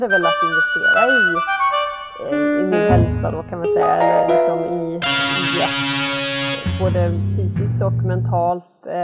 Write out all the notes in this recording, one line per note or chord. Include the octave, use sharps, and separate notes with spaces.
G6
D5
D6
F#6
F#6
F#6
E5
F#6
D6
G5
C#6
D5
D4
G#3
D#2 A2 B3
G#4
F#5 G#5 D#6
D5 D#5 F5 G#5 A#5
F4 B4 E5 F5
C#4 F5
F2 F3
G2 E3 A#3
A#2 E3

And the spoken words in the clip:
det väl att investera i, eh, i min hälsa då kan man säga, eller liksom i, i att eh, både fysiskt och mentalt,